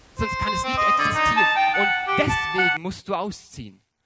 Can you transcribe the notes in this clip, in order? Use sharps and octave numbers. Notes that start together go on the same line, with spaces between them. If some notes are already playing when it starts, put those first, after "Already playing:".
C5
C5
C4
D#5
D3
D#4
A5
G5
F#5
G4
A5
F#5